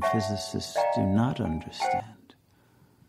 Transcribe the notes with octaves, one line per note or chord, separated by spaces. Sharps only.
C#5 E5 F#5 G#5 A5 C#6
D5 D#5 F5 G5 A#5
G#5
C5 F#5 G5 A5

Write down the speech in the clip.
physicists do not understand,